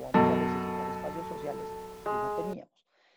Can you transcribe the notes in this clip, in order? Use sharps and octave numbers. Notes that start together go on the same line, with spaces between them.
F#2 B2 A4
G#3